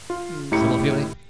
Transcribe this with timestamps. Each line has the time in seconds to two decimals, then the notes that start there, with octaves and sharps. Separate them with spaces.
0.10 F4
0.51 C#2 A2 E4 G4 A#5 C#7